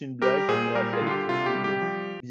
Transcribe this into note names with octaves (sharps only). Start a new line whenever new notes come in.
G3 G4 A#4
A#2 G#4 C5
G3 G4 A#4
F4 G#4
D3
F4
G4
C3 F4
G4
G3
G4
F3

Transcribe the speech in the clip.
une blague qui court après les petites filles. Vous